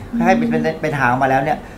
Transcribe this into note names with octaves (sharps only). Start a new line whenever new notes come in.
A#3